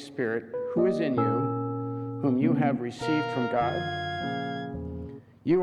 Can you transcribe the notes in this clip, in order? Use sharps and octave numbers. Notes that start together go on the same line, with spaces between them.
B4
A#3 G4 D5 D#5
A#2 C#4 A#4 G#5 E6
C3 A#3 B3 C#4
B2 A#4 F5
F#2 D3 F4 G#6
A#2 C#3 F3
E2 F3